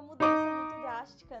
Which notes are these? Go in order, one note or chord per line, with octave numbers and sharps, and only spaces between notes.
D#4 D#5 D6 D#6